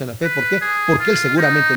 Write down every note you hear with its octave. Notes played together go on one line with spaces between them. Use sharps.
B4
G#4
F4
D#4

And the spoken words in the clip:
en la fe. ¿Por qué? Porque él seguramente